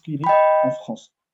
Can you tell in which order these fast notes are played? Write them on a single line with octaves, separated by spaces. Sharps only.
B5 G5 D#5